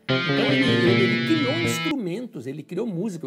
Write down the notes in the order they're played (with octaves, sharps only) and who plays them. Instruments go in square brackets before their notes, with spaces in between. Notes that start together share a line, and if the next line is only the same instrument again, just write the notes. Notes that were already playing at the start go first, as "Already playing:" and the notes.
[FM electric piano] C3 [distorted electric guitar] F3
[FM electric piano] C#3
[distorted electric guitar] G3
G#3
[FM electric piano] C3 [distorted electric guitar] G3
[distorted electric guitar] F3
[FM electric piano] A#2
[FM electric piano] A#2 [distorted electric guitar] E3
[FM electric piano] A#2